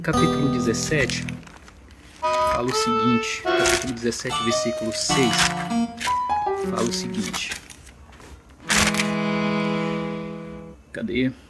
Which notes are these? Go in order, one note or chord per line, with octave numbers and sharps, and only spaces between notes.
E1 B3 G4
D#5 B5
A4 E6
F3 F#4 E5
A4 F#5 D6
D#5
D3 F3 D4 F#5 B5 C#6
A#3
B5
G#5
G4
F#3
E3 G#3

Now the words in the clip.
capítulo 17, fala o seguinte, capítulo 17, versículo 6, fala o seguinte. Cadê?